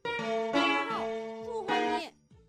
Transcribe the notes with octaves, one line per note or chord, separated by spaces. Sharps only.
A#4
A3
C#4 E4
A3
A#3 D#4 G#4